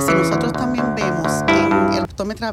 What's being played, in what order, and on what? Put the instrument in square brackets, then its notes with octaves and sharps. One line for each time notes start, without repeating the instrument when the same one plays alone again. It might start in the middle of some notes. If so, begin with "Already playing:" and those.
Already playing: [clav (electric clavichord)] C#3
E3
D2
D2
D2
D2
D2
G2 E4
G2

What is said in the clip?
si nosotros también vemos en el optómetra